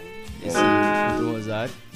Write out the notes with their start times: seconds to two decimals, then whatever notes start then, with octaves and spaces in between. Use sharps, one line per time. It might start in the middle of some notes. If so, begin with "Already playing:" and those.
0.55 G#3 D#4 F#4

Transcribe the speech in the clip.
esse É. contra o Rosário.